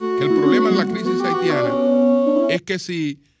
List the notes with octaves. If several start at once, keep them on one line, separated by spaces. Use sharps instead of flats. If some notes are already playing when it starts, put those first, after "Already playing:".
Already playing: A3 F#4
E4
D4
C#4
B3
A3
F#3
G3
B3
A3
B3 F#4
G4
F#4
D4
C#4
D4
E4